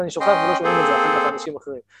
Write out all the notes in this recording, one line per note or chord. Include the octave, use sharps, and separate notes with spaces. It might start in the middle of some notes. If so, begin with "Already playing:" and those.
C#4 D#5 G5 C6
A#3 C4 G#4 A4 C5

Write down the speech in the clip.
אני שוכח ולא שומעים את זה אחר כך אנשים אחרים.